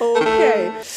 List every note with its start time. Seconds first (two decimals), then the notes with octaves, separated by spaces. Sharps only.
0.15 A3
0.20 D#3
0.25 A3